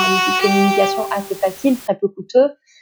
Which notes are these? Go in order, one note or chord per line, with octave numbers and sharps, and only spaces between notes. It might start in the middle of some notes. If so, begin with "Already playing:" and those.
Already playing: F#4
G4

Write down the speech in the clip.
un outil de communication assez facile, très peu coûteux,